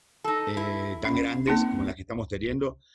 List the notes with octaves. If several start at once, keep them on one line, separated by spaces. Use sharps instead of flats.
D#4 A4
E4
C#4
A#3 C4 D#4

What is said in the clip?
eh, tan grandes como las que estamos teniendo.